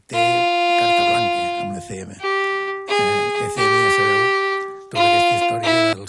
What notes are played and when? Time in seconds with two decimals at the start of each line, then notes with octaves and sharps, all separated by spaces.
0.14 F4
2.20 G4
2.88 G#4
3.57 G4
4.95 F4
5.63 E4